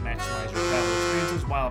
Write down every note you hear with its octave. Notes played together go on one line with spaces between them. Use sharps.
C#4 F#4
F3 A3 F#5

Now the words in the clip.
maximize your travel experiences while